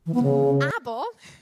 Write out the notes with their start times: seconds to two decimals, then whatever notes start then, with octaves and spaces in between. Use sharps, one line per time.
0.06 E3
0.14 B3
0.23 C#3